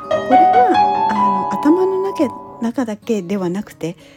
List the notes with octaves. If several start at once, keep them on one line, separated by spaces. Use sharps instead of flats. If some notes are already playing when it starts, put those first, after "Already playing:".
Already playing: D#6
D#5
F#5
F#5
G#5
A5
B5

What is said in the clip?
これはあの頭の中中だけではなくて